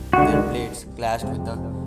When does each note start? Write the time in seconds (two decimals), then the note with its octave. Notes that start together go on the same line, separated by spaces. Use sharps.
0.13 F#4
0.18 D3
0.22 G#3
0.27 D#3